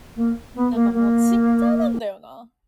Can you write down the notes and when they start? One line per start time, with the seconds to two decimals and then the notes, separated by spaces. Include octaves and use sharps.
0.16 A#3
0.55 B3
0.74 A#3
0.93 A#3